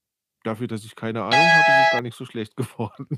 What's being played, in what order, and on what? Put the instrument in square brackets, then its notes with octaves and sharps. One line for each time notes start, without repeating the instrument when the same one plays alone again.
[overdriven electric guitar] E5 [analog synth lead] G#5